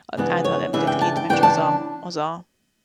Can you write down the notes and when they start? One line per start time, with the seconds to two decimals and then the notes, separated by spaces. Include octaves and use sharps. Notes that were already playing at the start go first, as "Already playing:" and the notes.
0.17 C#3 E3 B3 D4
0.44 C#5
0.73 C#3 E3 B3 D4 E5
0.87 G5
1.01 A5
1.16 G5
1.29 C#3 E3 B3 D4 G5
1.43 A5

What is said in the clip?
általad említett két meccs az a, az a,